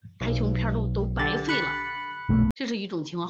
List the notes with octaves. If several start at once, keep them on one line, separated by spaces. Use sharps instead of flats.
B1
D3 G4 A6
B5 F#6 C#7
B1 A3 A#3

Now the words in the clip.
拍胸片都都白费了，这是一种情况。